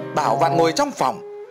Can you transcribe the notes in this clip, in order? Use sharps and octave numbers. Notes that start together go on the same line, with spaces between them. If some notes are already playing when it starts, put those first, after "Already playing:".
Already playing: C3 D#3 G3 C4
C#3